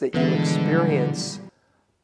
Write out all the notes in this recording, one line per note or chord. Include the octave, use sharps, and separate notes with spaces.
A#2 D3 E3 F3 G3 G#3 B3 E4